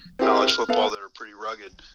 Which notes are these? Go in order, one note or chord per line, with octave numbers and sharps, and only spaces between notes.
C4 E4 G4 G#4 A#4
F6
B3 A4 F5